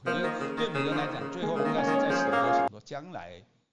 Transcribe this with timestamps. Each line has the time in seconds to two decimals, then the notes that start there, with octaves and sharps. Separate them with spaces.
0.07 F3 A#3
0.24 D#3
0.40 C#3
0.58 D#3
0.75 C#3
0.91 F3
0.97 D#3
1.20 C#3
1.42 G#3
1.55 C#3 A#3
1.65 D#3
1.76 C#4
1.87 D#3
1.93 C#5
2.10 F3 G#4
2.27 G#4
2.33 A#3
2.44 F4